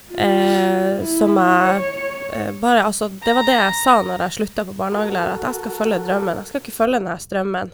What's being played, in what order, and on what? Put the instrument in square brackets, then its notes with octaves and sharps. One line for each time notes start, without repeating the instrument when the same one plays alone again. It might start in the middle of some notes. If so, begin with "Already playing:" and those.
[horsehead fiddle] F4
E4
C#5
[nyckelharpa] A#5
[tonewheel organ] F#4 A4 A#4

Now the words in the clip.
Eh, som jeg eh, bare Altså, det var det jeg sa når jeg slutta på barnehagelærer, at jeg skal følge drømmen. Jeg skal ikke følge denne strømmen.